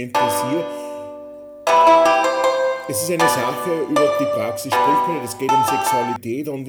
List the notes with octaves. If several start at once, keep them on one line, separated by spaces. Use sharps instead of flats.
B2 B3 D4
E3 G3 B3 E4
E4
G4
C5
C5
B2 B3 D5
D5
B2 G3 B3
A4
G4
A4